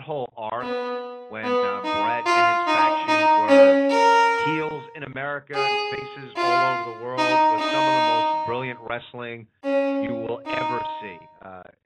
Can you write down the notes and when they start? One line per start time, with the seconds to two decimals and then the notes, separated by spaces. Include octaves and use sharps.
0.61 B3
1.43 B3
1.84 D#4
2.26 F4
2.67 D#4
3.08 D#4
3.48 C#4
3.89 A#4
5.54 G#4
6.36 F4
7.18 D#4
7.58 D#4
9.64 C#4
10.45 D#4